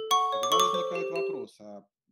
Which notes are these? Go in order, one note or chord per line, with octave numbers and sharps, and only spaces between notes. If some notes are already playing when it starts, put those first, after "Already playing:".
Already playing: A4
F#5 C#6
C#5
D6
A4 C#6
D6
C5
G4
G4